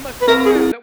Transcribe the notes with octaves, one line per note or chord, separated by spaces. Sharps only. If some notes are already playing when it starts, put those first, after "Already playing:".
B4
C4 A#4
G#4
E4